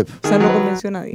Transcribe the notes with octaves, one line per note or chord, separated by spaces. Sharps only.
D#3 G#4
F#3
B4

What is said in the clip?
O sea, no convenció a nadie.